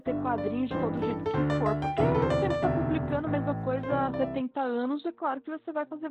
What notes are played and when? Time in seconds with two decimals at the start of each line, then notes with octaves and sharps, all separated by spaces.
0.06 G1 G2 D3 E5
0.38 D5
0.71 A1 G2 E3 C5
1.02 A4
1.26 A4
1.34 D2 C5
1.38 D3
1.50 D5
1.66 E5
1.82 G5
1.98 E1 D2 C3 E3 E5
2.15 A4
2.22 C5
2.30 D5
2.50 D5
2.62 E1 D2 C3 E5
3.27 A1 A2 E3
3.83 C5
3.90 C2 C3 E3 D5
4.14 D5
4.22 E5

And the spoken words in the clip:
ter quadrinhos de todo jeito que for, porque sempre tá publicando a mesma coisa há 70 anos, é claro que você vai fazer